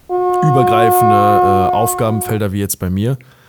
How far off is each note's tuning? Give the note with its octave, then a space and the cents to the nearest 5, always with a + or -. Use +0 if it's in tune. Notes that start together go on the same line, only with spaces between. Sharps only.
F#4 -45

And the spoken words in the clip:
übergreifende äh, Aufgabenfelder wie jetzt bei mir.